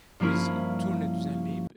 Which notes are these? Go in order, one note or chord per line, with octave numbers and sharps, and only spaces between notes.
G2 F3 A#3 C#4 E4